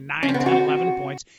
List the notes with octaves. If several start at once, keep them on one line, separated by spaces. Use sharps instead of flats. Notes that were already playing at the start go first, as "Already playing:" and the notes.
C#4
C4
B3
C4
F#4